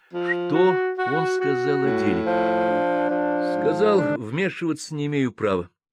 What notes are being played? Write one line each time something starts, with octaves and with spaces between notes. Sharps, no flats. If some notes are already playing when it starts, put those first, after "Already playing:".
F3
F#4
F#4
F#4
A2
F3
D4
F3
G#2
D4